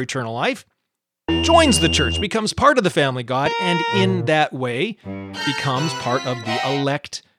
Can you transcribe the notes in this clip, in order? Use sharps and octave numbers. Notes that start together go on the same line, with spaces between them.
E2 E4 F7
A#4
A#2
G2
A4 A#5 F6 G6
C3 B4 E6 F#6
F4 B6
D#5 E5 F#5 G5 A#5 C6